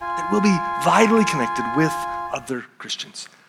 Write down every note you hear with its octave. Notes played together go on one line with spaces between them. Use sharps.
F4 G#5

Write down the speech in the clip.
that we'll be vitally connected with other Christians.